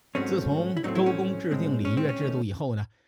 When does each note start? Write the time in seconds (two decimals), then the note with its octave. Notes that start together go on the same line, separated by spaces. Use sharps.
0.15 G#2 F#3 A3 C4 C#4
0.77 E4
0.83 A2 F#3 A3 C4 D#4
0.95 E4
1.06 C#4
1.51 A2 G#3 C4
1.85 C#4
1.97 C4
2.09 C#4
2.21 D#3 A3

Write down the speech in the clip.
自从周公制定礼乐制度以后呢，